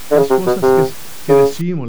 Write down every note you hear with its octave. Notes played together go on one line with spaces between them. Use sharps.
D3
C#3
C3
B2
C3
C#3